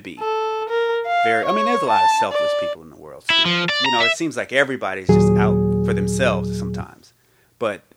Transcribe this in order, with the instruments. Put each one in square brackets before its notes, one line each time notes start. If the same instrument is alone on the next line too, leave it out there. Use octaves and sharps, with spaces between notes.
[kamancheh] A4
A#4
F5
C#5
A5
D5
[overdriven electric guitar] E4
F3
D5
A#5
E5
[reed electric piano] D#2 A#2 F#3 G#4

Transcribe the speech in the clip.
be very. I mean, there's a lot of selfless people in the world still, but you know, it seems like everybody's just out for themselves sometimes. But